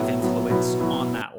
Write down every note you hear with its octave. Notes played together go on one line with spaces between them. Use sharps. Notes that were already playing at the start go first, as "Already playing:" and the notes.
Already playing: A2 F#3 B3
A2 F#3 B3
B2 F#3 B3 E4
B2 F#3 B3 E4